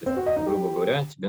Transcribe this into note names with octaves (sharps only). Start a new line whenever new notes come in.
C4
F#4
D#5
D#4
G4